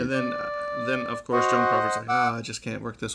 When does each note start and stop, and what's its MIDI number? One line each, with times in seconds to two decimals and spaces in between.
0.13 1.18 74
1.32 1.79 66
1.32 1.97 72
1.32 1.97 75
1.32 1.97 78
2.09 2.28 78
2.09 2.30 86
2.09 2.30 88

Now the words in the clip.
And then, uh, then of course, Joan Crawford's like, "Ah, I just can't work this